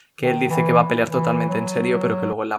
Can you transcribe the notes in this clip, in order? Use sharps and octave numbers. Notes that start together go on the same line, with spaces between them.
D#3
E3
E3
F#3